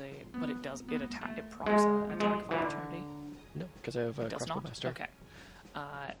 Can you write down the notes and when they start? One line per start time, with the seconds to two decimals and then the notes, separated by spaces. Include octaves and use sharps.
0.20 C4
0.34 B3
0.78 C4
0.88 B3
1.00 B3
1.10 B3
1.21 A3
1.61 F3
1.66 G#3
2.01 G#3
2.09 F3
2.20 G#3
2.31 F3
2.43 D3
2.51 E3
2.58 D3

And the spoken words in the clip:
a, but it does it attack it procs an attack of opportunity. No, because I have a It does not. master. Okay. Uh,